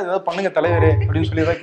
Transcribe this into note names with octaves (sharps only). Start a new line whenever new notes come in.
G#2
F2
G#2